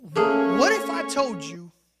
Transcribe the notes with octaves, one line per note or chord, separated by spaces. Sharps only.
A3 A#3 C#4 G#4 C#5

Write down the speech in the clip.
what if I told you